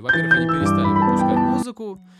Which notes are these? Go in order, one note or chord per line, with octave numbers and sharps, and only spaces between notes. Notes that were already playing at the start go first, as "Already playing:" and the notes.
G6
E3 A6
G6
E3
E6
G2
D6
G2 B5
B5
A5
B3
G5
B3
A5